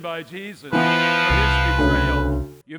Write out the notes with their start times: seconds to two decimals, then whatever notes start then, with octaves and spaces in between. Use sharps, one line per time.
0.73 E3 F3 B3 B4
1.30 C2
1.78 D2 C#3